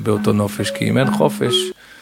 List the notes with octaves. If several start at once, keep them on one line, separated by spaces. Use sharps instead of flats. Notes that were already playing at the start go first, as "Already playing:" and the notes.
G#3
C#5
G#3
F#4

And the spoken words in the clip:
באותו נופש, כי אם אין חופש,